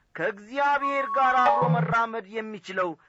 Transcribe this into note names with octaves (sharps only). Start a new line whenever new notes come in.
C#6
D5 G#5 A#5
D#3 E3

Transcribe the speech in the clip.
ከእግዚአብሔር ጋር አብሮ መራመድ የሚችለው